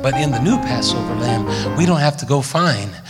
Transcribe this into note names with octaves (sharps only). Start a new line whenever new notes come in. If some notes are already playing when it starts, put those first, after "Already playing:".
Already playing: C#4
D#3 G5
D#2 G5
C4 G#5
G#2
F3
G#2
G3 G5
G#1 A#4
G2 C5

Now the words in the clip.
But in the new Passover lamb, we don't have to go find